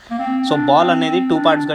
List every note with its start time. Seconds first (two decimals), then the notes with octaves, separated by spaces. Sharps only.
0.11 A#3
0.19 C4
0.48 D4
0.77 C4
1.06 C4
1.34 D4
1.56 D4